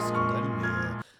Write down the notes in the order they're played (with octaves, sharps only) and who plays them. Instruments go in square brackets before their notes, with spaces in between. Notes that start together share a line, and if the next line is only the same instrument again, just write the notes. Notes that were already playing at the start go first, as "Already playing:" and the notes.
Already playing: [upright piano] A#1 A#2 F3 G#3 C6 D#6
C#6 F6
F6 G#6